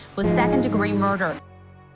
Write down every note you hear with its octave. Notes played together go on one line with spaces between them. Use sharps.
G#2 F3 G#3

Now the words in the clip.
with second degree murder.